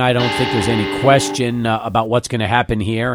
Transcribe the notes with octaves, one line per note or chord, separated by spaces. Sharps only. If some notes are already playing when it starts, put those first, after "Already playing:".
D4 G4 G#4